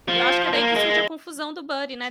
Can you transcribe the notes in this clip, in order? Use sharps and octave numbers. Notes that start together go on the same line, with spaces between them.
F3
A#3
G#3